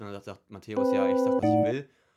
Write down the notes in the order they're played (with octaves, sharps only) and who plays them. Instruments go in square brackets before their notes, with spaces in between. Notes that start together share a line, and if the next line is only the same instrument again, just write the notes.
[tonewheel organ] C4 B4
[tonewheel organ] A2 [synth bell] D#4 D5 F#5